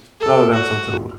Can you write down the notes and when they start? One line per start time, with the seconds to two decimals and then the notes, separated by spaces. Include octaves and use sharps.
0.20 A4
0.53 F#4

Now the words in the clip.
för alla dem som tror.